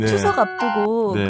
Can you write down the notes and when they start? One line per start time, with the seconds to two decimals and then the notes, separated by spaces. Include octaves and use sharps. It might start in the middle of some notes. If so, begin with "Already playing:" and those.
0.23 F#4 F#5 F#6
0.58 F5 G5 A5 A#5 C6 F#6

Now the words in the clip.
네. 추석 앞두고 네.